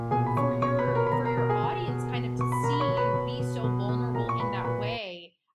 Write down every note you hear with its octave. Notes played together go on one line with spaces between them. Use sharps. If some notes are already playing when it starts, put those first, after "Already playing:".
Already playing: A#2
B2 G#4 G#5
B5
B2 C#5 C#6
B2 C#5 C#6
B4 B5
B2
A#4 A#5
B5
B2 A#4 A#5
A#4 A#5
B2 A#4 A#5
G#4 G#5
B2
B2
B2
B2 C#6
B5
B2 A#4 A#5
B5
C#5 C#6
B2
B4 B5
B2
B2
B2
B2
A#2 A#4 A#5
C#6
A#2 B4 B5
A#2 B4 B5